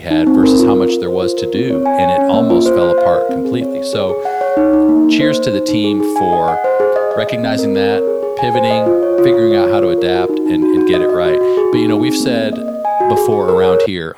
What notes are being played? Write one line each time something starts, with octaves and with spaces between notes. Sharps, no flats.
D#4
C4
A#4
F4
A#4
A#4
C5
F4
A#4
C4
C#5
G#5
C#5
C#4
A#3
F4
C5
C5
F5
A#4
C4
G#4
C#5
C#5
G#4
G#4
F#5
C#5
D#4
D#4
A#3
A#3
C5
C5
D#4
D#4
G#4
G#4
G#5
D#5
F#5
C5
G#4
D#5
D#5
D#5
C4
A#4
A#4
C#5
G#4
G#4
G#5
C5
D#5
F4
C#5
F4
F4
C#5
F4
F4
A#4
F#4
D#4
D#4
F#4
F#4
D#5
D#5
F#4
F#4
G#4
D#4
G#4
C4
A#3
A#3
D#5
D#5
G#5
F#4
G#4
G#4
A#4
C#5